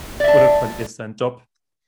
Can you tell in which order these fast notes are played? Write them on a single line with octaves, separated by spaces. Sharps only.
D5 E5 A5